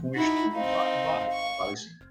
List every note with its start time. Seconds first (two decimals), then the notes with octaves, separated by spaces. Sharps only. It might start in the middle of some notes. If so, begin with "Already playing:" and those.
0.15 D#4 E4 F#4
0.54 C4 D#4 F5
1.33 C#6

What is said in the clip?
Com estudo, vale. Vale. Vale sim.